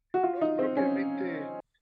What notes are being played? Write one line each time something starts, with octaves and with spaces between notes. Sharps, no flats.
F#4
F4
D#4
C4
C#4